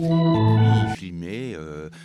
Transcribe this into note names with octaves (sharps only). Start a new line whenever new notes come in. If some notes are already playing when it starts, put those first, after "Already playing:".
Already playing: E3
B5
A2 A5
F#5